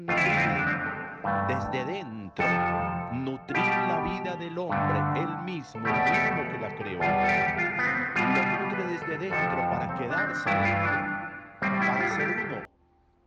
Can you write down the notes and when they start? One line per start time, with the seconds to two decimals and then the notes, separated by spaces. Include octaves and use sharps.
0.08 F2 D3 A3 F4
0.17 E4
0.26 F4
0.37 C4
0.58 D4
0.67 C4
0.86 A4
1.24 G2 E3 A3
2.39 F2 C3 F3 A4
3.49 F4
3.54 B2 G3 G4
4.69 G2 D3 A3
5.75 A4
5.85 E2 B2 A3 G4
6.06 G4
6.14 A4
6.42 B4
6.61 A4
6.81 G4
7.00 E2 B2 G3 F4
7.23 A4
7.29 G4
7.57 F4
7.79 B3
7.87 C4
8.16 B2 G3 F4
8.35 F4
8.54 G4
8.73 B4
9.02 A4
9.30 F2 C3 F3 A4
9.89 C4
10.10 D4
10.18 C4
10.46 G2 E3 A3 E4
10.65 F4
10.85 D4
11.62 A2 G3 C4
11.81 E4
11.94 G4
12.00 F4
12.11 A4
12.19 G4
12.38 A4